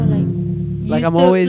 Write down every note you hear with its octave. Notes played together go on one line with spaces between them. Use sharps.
D1 F3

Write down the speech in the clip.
like Mhm. you Like, I'm still- always-